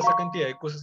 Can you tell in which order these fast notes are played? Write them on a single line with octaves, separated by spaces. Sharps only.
A#5 F5 C#6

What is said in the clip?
esa cantidad de cosas,